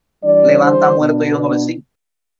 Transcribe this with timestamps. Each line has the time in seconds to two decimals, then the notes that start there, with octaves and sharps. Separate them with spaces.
0.23 E3 G3 D4 D5
0.60 C5
0.98 B2 B3 D4